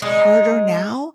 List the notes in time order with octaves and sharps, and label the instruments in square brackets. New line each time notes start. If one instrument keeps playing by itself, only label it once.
[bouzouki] G#3 D#4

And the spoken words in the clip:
harder now